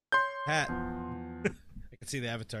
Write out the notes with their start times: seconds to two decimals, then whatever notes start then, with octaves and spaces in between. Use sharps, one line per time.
0.12 C#5 C6 G6
0.68 E2 F3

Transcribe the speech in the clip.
hat. I can see the avatar.